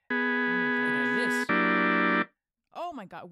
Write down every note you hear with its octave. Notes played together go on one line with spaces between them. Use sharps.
B3 G#4
F#3 A#3 D4 E4 G4 D5